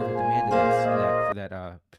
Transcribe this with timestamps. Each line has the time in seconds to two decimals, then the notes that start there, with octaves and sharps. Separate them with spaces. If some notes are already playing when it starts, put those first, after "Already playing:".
Already playing: A#2 A#3 G#4 C5
0.16 G#5
0.50 A#2 A#3 G#4 C5 F5
0.86 D#5